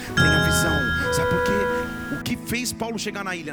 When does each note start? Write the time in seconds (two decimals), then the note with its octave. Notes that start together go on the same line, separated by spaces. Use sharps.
0.17 D#1 E2 C3 G#3 F6 G#6
1.04 B4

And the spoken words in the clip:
tenha visão. Sabe por quê? O que fez Paulo chegar na ilha?